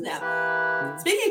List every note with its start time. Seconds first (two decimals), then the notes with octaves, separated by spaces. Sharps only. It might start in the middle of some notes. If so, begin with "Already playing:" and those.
0.21 E3 A#3 E4 G4 B4